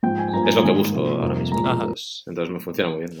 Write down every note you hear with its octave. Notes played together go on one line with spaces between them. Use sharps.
G#2 F3 G#3 G5
G#5
G#5
G2 F3 A#3 A#5
G#5
A#5
G#2 D#3 G#3 G#5
C3 F3 A#3
F2 C3 G3 A#3
A#2 F3 G#3 A#5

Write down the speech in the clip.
es lo que busco ahora mismo. Entonces, me funciona muy bien.